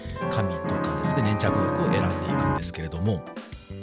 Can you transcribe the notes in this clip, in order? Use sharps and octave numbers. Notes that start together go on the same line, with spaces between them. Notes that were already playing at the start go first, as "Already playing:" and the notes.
C5
F2 C#5
C#3 F3 G#3 D#4
F2 D#5
C#3 F3 G#3 D#4 C#5
F2
C#3 F3 G#3 D#4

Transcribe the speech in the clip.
紙とかですね粘着力を選んでいくんですけれども。